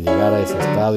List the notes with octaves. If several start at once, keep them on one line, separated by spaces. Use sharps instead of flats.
C#4 E4
E3 G3
D3 F#3